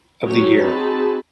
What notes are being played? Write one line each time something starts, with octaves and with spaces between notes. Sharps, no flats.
F#3 A3 C#4 G4 C#5
C4 D#4 F#4 G#4 A5 B5